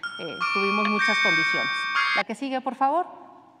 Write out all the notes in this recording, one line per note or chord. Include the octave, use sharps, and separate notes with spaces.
F6
C#6 D6 F6 D7
G6 A#6 C#7
C#6 D#6 F6 G#6 C7